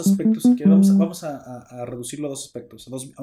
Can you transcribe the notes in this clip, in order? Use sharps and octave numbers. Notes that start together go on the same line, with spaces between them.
G3
A3
B3
G3